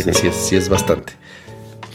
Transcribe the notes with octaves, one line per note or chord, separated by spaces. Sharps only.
F2 A2 G#4 A#4 C#5
G#4
C2 F#2 A2 G#3 B4 A5